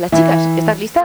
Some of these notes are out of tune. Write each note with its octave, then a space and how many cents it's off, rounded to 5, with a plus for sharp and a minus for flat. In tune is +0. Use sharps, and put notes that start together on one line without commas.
E3 -15 E5 +0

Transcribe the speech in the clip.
las chicas. ¿Estás lista?